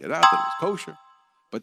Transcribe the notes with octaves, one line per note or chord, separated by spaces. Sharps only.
G5 A#5 C6 D#6 E6 G#6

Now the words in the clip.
it out that it was kosher, but